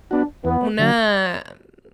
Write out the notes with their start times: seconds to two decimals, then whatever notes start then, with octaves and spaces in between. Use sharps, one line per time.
0.11 B3 D4 F#4
0.45 E2 B3
0.79 D3 F#3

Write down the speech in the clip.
Una.